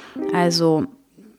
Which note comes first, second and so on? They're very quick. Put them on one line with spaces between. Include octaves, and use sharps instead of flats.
C4 D#4 G4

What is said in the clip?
Also